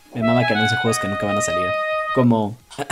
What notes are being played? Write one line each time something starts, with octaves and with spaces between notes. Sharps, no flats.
E5
G#5
F#5
D#5
D#5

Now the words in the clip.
Me mama que anuncien juegos que nunca van a salir. Como